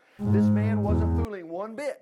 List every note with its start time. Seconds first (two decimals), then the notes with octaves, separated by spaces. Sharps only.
0.22 G#2
0.85 E2